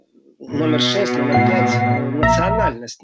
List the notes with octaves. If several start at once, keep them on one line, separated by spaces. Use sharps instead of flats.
B2
A2 F#5 C7
A#1 E5 A#5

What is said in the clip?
номер 6, номер 5 э, национальность.